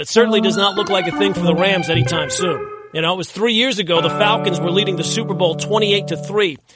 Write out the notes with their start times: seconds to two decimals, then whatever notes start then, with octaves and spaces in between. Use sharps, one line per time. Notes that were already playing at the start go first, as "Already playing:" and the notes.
0.16 A3
0.54 F6
0.77 F4
0.90 F#5
1.12 D4
1.36 F3
1.58 G5
1.94 B2
2.06 C5
2.39 G#4
3.96 D3 F#3 A5 E6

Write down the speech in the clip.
it certainly does not look like a thing for the Rams anytime soon. You know, it was three years ago the Falcons were leading the Super Bowl 28 to 3.